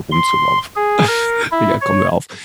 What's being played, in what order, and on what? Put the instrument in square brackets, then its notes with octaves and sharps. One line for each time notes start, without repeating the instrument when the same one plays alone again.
[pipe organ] C6
G#4
A#4
E4
C#5